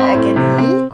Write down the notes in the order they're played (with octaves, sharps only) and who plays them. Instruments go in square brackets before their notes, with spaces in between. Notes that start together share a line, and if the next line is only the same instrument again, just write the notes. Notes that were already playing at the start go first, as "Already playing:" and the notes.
Already playing: [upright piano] C4
A2
C3
C4